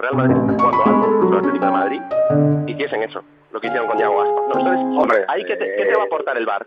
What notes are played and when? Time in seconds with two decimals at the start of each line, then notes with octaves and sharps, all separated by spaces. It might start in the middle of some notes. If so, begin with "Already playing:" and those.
0.12 C3
0.29 A1
0.59 C#6
0.73 B5
0.86 G#3
1.03 A4
1.21 F#3
1.43 C#4
1.62 G5
2.11 D#5
2.30 D3
3.64 F5 G#5
3.98 G#4
4.54 C4 E4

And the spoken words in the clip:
Real Madrid se está jugando algo, incluso el Atlético de Madrid, hiciesen eso, lo que hicieron con Yago Aspas. ¿no? Entonces, Hombre, ahí ¿qué te, eh, qué te va a aportar el VAR?